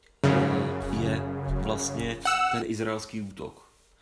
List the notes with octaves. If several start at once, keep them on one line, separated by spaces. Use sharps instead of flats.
F#2 C#3
F#5 E6